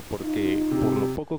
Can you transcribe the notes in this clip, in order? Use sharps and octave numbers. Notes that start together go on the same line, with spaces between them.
D#4 F4
C3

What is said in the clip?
Porque por lo poco